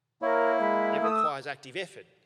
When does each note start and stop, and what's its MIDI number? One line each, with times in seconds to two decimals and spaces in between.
0.22 1.08 58
0.22 1.08 64
0.22 0.52 70
0.22 0.55 73
0.60 0.97 56
0.60 0.89 83
1.01 1.24 57
1.01 1.26 87
1.01 1.26 88